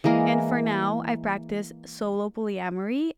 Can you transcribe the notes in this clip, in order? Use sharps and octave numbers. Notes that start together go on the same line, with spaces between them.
E3 G#3 A#3 A#4